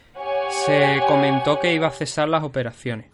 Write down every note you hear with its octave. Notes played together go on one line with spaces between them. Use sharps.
G4 C#5 F#5 G#5